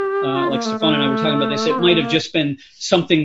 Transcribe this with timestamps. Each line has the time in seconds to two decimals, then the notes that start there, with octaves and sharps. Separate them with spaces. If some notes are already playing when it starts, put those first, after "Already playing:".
Already playing: G4
0.36 F4
0.51 A#3
0.65 A3
0.80 A3
1.69 C4
1.79 A#3
1.91 A3
2.01 A#3